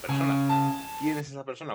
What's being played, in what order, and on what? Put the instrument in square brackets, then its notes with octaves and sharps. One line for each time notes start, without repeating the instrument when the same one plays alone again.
[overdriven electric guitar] C#3 [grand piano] G#5
[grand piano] A5